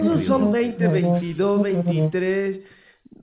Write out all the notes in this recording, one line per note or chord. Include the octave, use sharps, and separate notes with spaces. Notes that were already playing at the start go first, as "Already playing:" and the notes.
G#3
D#3
G3
G#3
F3
D#3
F3
G#3
G3
F3
F3
D#3